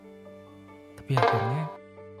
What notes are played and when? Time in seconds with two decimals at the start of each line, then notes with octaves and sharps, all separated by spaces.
1.17 F3
1.22 A#3
1.28 G3